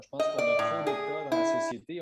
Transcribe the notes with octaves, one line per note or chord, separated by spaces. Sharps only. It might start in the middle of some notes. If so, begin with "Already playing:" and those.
D#5
D5
A2
G#4
E4